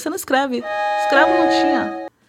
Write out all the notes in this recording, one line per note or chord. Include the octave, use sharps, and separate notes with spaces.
D#5 G#5
E4 C#5 F#5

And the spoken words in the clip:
Você não escreve. Escravo não tinha